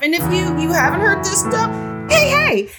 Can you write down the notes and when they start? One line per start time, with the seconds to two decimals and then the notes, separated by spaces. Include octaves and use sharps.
0.18 E2 C#3 E3
0.81 F#2 C#3 E3 E4
1.06 F#4
1.13 E4
1.45 A2 E3 A4
2.09 E2 B2